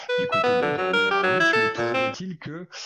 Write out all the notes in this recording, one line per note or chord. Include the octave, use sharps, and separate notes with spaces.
B4
E5
B3
D3
F#3
A#4
G4
F#3
E4
A4
A#2
C4